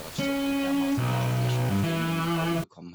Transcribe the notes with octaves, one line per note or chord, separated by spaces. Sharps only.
C#4
B1
G2
E3